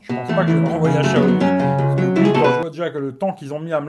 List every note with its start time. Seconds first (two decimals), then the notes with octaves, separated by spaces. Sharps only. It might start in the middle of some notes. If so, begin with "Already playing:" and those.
0.09 B2
0.28 E2 A3
0.48 E3
0.66 E2
0.84 C#3
1.03 F#2 A3
1.16 B3
1.22 F#3
1.28 B3
1.40 F#2 C#4
1.60 C#3
1.78 C#2
1.98 F#3
2.16 C#2 E4
2.25 G#4
2.34 B2 A4
2.44 B4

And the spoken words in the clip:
Je pense pas que je vais le renvoyer à Xiaomi. Parce que oui, quand je vois déjà que le temps qu'ils ont mis à me